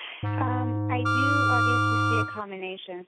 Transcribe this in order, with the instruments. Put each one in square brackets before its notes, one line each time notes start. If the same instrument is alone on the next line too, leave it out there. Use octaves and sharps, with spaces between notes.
[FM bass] G#2
[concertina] D6 F6